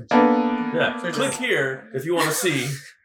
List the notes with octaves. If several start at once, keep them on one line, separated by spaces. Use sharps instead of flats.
A#3 B3 D4 A4 B4